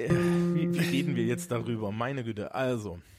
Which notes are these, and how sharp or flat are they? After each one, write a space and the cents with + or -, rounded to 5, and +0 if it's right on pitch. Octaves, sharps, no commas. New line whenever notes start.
F3 -10